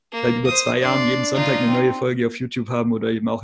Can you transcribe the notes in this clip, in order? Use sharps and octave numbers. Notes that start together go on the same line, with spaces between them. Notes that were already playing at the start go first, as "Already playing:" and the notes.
A#3
C5 D#6
D4 D5 C6
D#4 F4
C4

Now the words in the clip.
seit über zwei Jahren jeden Sonntag eine neue Folge auf YouTube haben oder eben auch